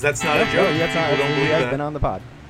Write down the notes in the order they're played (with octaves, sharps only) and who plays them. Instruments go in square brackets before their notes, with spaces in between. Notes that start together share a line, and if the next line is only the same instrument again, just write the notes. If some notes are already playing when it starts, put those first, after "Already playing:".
[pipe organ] D3 C4 A4 E5 A5 E6